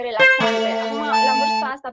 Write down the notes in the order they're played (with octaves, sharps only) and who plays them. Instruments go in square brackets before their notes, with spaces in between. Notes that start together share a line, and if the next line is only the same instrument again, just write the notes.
[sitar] C5
A3
[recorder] A5